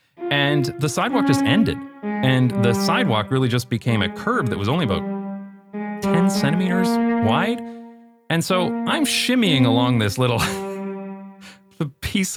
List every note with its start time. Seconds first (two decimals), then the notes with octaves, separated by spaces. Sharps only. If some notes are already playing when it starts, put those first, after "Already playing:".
0.19 F4
1.11 C#4
2.03 G#3
2.51 G3
3.88 G#3
4.34 G#3
4.81 G3
5.74 G#3
6.03 G3
6.35 G#3
6.66 A#3
8.50 A#3
9.42 C4
10.34 G3